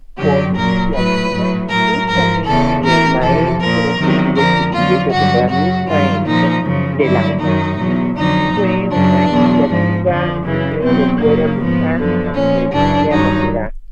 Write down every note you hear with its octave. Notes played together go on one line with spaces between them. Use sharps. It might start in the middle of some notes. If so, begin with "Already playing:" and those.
F#2 D3 F#3 G4
A#2 F#3 A#4
A2 F#3 B4
A2 F#3
A2 F#3 A#4
G#2 F3 A#4
E2 C#3 E3 A4
A2 E3 A#4
F2 C3 E3 A4
A#2 F3 A#4
E2 C3 D#3 F#3
F2 D3 F3 A#4
F2 D3 F#3 F4
G2 D3 F#3 F#4
F#2 C#3 F#3 F#4
G2 D#3 F#3 F4
A#2 F3 D#4
F#2 C#3 F3
G2 D3 F#3 E4
F#2 D#3 F#3 D#4
E2 B2 F#3
F2 D3 F#3 D#4
A#2 F#3
F#2 C#3 F#3 D4
E2 B2 F#3
G#2 F3
F2 D3 F3
F#2 C#3 E3
E2 B2 F#3 C4
F#2 C#3 F#3 A#3
G#2 F3 B3
F#2 D3 F3
A#2 F3 C#4
F#2 C#3 E3 D4
G2 D#3 F#3 D#4